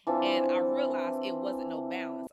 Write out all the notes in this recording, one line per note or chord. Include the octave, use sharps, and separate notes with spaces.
E3 C4 D4 F4